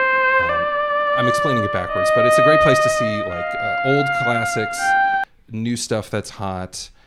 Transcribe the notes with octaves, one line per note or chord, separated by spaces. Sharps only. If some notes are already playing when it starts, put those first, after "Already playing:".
Already playing: C5
D5
D#5
F5
G5